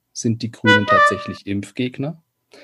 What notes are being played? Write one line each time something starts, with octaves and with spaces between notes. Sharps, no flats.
B4
D#5
D5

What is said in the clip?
Sind die Grünen tatsächlich Impfgegner?